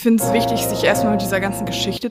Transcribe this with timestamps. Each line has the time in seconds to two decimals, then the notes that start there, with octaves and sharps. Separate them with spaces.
0.20 C2 A#2 F3 A#3 C#5 F5
0.38 C#5 F5
0.56 C5 D#5
0.73 C5 D#5
0.91 C2 A#2 F3 A#3 C#5 F5
1.62 C2 A#2 F3 A#3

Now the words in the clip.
finde es wichtig, sich erstmal mit dieser ganzen Geschichte